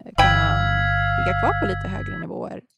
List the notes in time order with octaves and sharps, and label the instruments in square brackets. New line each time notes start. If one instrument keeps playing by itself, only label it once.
[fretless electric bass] G1 [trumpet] F5 [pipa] G5 B5 [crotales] E6 G#6 B6